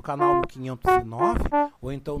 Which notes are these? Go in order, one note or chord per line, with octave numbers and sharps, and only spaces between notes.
F4
F#4
F4
D4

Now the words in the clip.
canal no 509 ou então